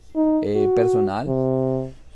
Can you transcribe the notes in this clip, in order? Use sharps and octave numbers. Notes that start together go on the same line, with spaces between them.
D#4
F#4
C3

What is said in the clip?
eh, personal.